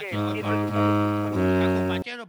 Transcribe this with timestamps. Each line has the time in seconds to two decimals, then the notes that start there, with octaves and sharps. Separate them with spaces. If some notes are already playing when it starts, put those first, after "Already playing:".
0.12 G#2
0.43 G#2
0.73 G#2
1.33 F#2